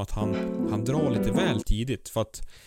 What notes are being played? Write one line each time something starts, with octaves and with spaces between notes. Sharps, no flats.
F#3 A3 C4
B3 E4
F#3 B3 D4
G3 B3
F#3 A3 B3 E4